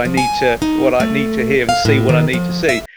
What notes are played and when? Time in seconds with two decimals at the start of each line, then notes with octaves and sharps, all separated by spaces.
0.05 F3
0.17 G#5
0.62 D#4
1.00 A3
1.69 F5
1.85 A2
2.09 D#3
2.33 F3
2.69 E5